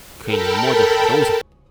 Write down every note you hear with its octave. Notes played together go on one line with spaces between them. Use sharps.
A4 A#4 G5 A5 B5